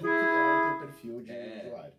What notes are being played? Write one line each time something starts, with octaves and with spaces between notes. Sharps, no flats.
E4 G#4